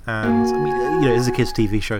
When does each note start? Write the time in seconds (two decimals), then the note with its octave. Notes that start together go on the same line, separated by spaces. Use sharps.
0.23 A#3 F#4 G#5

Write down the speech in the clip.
and I mean, you know, it's a kids' TV show,